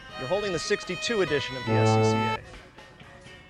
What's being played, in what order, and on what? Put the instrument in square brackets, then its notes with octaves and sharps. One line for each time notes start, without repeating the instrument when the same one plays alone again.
[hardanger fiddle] D#5
D#5
B4
[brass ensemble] A2 [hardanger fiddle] A4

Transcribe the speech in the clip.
You're holding the 62 edition of the SCCA.